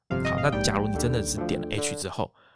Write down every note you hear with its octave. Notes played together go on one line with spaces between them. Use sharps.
G1 F2 C3 F5
D#5
F5
A#1 G#2 G3 G5
D#2 D3 G3
D2 D3 F3
D3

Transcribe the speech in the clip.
好，那假如你真的是点了 H 之后